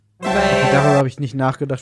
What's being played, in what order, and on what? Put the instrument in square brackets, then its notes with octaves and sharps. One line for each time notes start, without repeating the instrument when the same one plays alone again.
[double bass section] C#2 F#3 [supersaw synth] C5 E5 A5 [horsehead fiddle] C#5 G5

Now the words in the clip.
Weil Okay, darüber habe ich nicht nachgedacht.